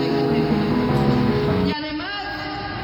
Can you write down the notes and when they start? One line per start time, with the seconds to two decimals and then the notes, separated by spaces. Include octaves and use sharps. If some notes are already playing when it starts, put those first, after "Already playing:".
Already playing: C#3 E3
0.10 C#3
0.30 D#2
0.50 G#3
0.70 B2
0.89 C#2
1.08 B2
1.28 G#3
1.48 F#2